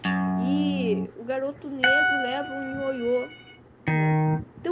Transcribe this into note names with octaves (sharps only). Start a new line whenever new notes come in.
F#2
F#5
D#3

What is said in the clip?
e o garoto negro leva um ioiô, né? Tem